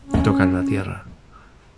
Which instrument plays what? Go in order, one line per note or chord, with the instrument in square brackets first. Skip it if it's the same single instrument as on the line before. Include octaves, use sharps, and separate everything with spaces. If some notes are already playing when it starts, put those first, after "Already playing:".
[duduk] C#4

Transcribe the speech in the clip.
tocan la tierra.